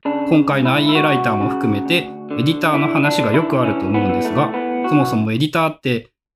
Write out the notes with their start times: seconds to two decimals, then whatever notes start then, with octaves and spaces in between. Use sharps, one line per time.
0.05 C#3 D4
0.50 C#2
0.65 E4
0.89 E4
0.95 C#2 F#4
1.41 C#3
1.86 D2
2.31 D3
2.74 D3 E4
3.05 D4
3.19 D3
3.34 E4
3.65 E3 C#4
3.94 B3
4.09 E3
4.25 A3
4.54 E3 B3
4.84 F#4
4.99 F#2